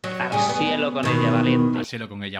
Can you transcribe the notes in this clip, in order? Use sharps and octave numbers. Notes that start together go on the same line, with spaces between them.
F#3
C#3 G3 G#4
B3
E2 B2 D#3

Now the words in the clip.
Al cielo con ella, valiente. Al cielo con ella.